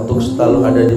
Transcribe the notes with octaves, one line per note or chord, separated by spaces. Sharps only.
A#3
C4
E4
C#4
C4